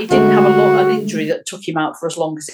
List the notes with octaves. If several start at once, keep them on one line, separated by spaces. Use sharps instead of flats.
D3 G#3 A3 F#4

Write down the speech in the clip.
He didn't have a lot an injury that took him out for as long as